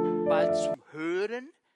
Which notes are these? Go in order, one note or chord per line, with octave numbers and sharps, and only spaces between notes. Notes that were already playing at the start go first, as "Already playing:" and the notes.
Already playing: D3 F3 A3 A4
D5
E5
E5